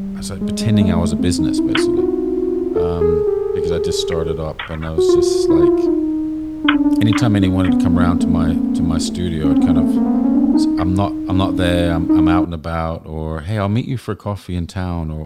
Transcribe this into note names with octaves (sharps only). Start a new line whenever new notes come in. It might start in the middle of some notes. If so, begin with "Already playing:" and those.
Already playing: G3
G#3
G#3
G#3
A3
C4
D#4
E4
F4
F#4
A4
G#4
G4
F#4
F4
F#4
E4
F4
D#4
D4
C#4
D4
C#4
B3
A#3
A3
C#4
C4
B3
A#3
A3
A3
A#3
B3
C4
C#4
D4
D#4
C#4
D#4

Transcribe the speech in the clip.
was like pretending I was a business, basically, um, because I just started up, and I was just like, anytime anyone to come around to my to my studio, I'd kind of I'm not I'm not there. I'm I'm out and about, or hey, I'll meet you for coffee in town, or